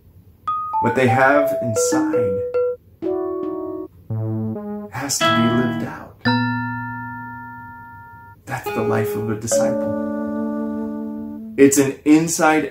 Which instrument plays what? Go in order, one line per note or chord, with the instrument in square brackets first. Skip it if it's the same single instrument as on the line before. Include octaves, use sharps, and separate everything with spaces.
[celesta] D#6
A5
F#6
G5
G#6
E5
B4
D#4
B4
B4
[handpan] E4 F#4 D5
D#4
[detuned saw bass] A2
G#3
[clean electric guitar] D#2 E4 E5
[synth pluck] A#2 B3 [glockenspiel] A#5 F6 A6
[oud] G#3 G#4
[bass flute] A3 [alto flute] D4 [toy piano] C#5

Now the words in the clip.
What they have inside has to be lived out. That's the life of a disciple. It's an inside